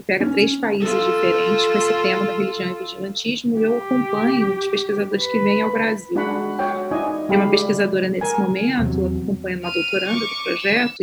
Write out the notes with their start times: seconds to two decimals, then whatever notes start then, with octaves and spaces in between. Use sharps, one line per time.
0.20 C#4
0.80 F4 A4
3.59 G4
5.16 B4
6.15 G#3 D4 F#4 F#5 B5
6.59 F#4 C#5 F#5 G5
6.91 D#4 E4 D5 D#5 G#5
7.29 G#3 G4 F5 G5 B5
7.53 D5
8.21 A#4 G#5
8.79 E2 C3 F#3
9.64 F6 D#7
10.07 C#6 D6
10.59 E6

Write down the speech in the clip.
pega três países diferentes com esse tema da religião e vigilantismo, e eu acompanho os pesquisadores que vêm ao Brasil. Tem uma pesquisadora nesse momento, acompanhando uma doutoranda do projeto,